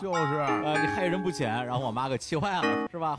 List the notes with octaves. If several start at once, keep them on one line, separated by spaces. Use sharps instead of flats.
G#5 C6 E6 F6 A#6
D#4 G#4 D7
D4 G#4 G#5 G6 G#6
A3 C#4 D#4 A#4 C#6 A#6